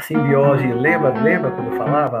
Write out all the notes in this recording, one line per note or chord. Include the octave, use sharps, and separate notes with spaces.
A#3
A#3
D3
F#3
F#4
A2
F#4
A3
F#3
F#3
C4
F#4
D3